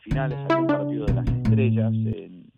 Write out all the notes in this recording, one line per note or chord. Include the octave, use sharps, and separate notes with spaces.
D3
C#3
E4
D4
B2
B2
A2